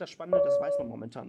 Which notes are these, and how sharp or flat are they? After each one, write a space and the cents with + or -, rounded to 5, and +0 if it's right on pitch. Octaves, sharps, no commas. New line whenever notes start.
C#5 +45